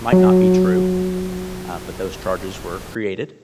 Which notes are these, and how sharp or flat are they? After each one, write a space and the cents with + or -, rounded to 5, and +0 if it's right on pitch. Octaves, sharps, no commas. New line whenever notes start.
F#3 -10